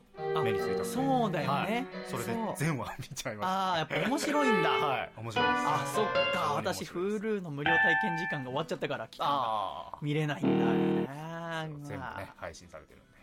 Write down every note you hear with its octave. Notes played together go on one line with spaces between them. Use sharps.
D#3 G4
F#2 A#2 F#3
D#3
F#3 D4 F4
D#4 B4 D5
G4 A4
B3 D4 B4
C#3
A#3 D4 C5
C#5 F5
G5 A5
D#1